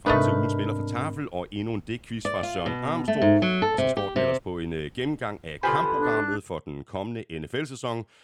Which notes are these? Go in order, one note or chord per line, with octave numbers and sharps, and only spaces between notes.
G#2 C3 A3 D4 D#4 A#4 B4
D5
F4
B2
A3
G#2
F#3
A4
C3
G4
C3
D3 B3 F4 G4 C5 G#5 B5
D4 F#6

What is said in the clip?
frem til ugen spiller for Tafel og endnu en dækquiz fra Søren Armstrong. Og så står den ellers på en øh, gennemgang af kampprogrammet for den kommende NFL-sæson.